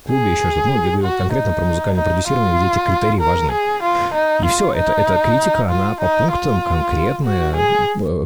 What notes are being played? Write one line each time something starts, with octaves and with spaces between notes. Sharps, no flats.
G#4
F#4
D#4
D#4
F4
A#4
G#4
F4
D#4
F4
D#4
F4
D#4
F4
F#4
G#4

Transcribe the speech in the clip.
клубе, еще что-то. Ну, я говорю вот конкретно про музыкальное продюсирование, где эти критерии важны. И все, это, эта критика, она по пунктам конкретная, э,